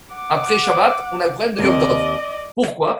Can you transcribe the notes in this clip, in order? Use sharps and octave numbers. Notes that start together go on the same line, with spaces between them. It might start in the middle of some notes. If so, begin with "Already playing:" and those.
F#5 D6
D#2 C4 D5 D#5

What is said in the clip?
Après Shabbat, on a le problème de Yom Tov. Pourquoi?